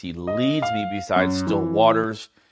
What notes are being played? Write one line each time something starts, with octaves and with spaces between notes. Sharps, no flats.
D#5
F5
F#2
E3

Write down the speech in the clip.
He leads me beside still waters.